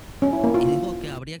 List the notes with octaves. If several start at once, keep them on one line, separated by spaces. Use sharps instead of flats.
C#4
E4
A#3
F4